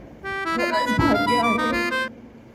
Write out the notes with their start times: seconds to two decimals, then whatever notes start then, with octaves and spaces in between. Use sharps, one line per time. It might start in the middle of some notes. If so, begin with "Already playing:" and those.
0.24 G4
0.45 E4
0.58 F4
0.72 B5
0.87 B4
0.99 E4
1.14 F5
1.27 B5
1.43 D6
1.58 D#4
1.72 F4
1.91 C5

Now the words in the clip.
खरंच भाग्य आहे.